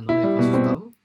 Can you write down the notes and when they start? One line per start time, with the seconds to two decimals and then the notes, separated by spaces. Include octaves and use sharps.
0.09 E4
0.23 G3
0.39 B2
0.54 C4